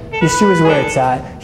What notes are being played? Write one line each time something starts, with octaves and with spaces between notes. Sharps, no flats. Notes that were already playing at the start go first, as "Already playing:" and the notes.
A4
B4
G#4
D4 A4